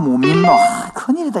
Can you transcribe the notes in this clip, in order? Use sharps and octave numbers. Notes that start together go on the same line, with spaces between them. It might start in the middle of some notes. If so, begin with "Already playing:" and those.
F#4
G4
F5